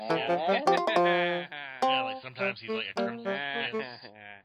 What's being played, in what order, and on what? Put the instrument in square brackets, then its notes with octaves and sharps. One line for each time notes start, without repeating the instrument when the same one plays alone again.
[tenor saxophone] E3 [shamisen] A4
[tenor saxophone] F3
G3
[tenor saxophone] F3 [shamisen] G4
[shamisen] F4
E4
[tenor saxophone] F3 [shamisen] F4
[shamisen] C4
[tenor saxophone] G3
A3
[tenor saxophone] G3 [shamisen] A#3
[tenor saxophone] G3
A#3
A3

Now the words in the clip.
Eh? Yeah, like sometimes he's like a criminal genius.